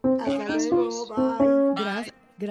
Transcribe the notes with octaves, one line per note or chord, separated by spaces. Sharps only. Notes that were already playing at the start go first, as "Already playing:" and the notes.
C4
C#4
D#4
F4
C4
C#4